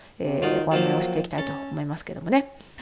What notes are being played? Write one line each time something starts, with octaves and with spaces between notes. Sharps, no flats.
C3
D#3 F4 F#4
D#3 F3 F#3 A#3
C#4 A4